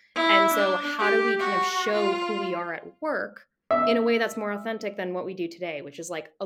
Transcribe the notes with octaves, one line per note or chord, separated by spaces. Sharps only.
E4
D4
G4
F#4
F4
E5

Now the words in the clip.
And so, how do we kind of show who we are at work in a way that's more authentic than what we do today, which is like a